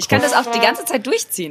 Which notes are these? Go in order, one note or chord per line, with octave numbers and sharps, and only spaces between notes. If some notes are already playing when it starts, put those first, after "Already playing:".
B3
A#3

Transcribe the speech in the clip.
Ich kann das auch die ganze Zeit durchziehen.